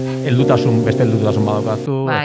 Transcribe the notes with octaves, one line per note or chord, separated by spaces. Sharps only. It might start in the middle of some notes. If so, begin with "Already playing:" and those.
Already playing: C3
F#3 A#3 D4
C3
F#3 A#3 D4